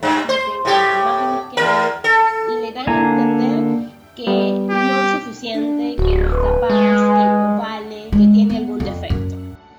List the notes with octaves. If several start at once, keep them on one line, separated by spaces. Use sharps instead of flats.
G2
C5
A2 G4
E2 A#4
A4
D3 A#3 D4 G#5 A#5
G3 B3
G4
D4
D1 F#4
B4
G#3
G#3
B3
F2
F#2